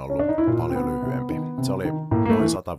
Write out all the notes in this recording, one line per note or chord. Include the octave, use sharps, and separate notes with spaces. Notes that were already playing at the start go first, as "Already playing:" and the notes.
C#4
D4
D#4
E4
A#2 F4
C4
B3
C3
D#3
C3
D#3
A2 A#3
A#3
A3
E3